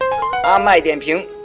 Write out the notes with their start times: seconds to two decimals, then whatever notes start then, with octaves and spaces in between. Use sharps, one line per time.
0.01 C5
0.12 G#5
0.22 C6
0.33 F#5
0.44 F5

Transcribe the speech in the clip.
阿麦点评：